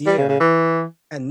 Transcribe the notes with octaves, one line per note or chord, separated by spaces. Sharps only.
G3
C#3
C#3
E3